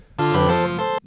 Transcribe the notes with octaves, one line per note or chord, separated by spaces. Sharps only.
D3 F4 A4
G4 B4
F3 A4 C5
A4 C5